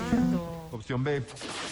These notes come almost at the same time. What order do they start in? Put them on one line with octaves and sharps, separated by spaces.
A#3 B3 F3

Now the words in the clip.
Opción B.